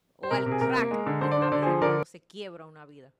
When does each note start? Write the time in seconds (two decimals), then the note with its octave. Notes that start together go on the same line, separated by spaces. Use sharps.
0.23 C5
0.31 C3 A#4
0.46 C3
0.52 G#4
0.61 C3 A#4
0.76 A#3
0.91 G#3
1.06 D3
1.21 D3 C5
1.31 D4 D5
1.42 C5
1.52 D3 D5
1.62 F3 G#4 C5
1.81 D3 A#4 D5